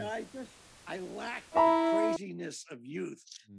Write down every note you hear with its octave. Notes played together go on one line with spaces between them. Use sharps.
E4 E5 A#5 B5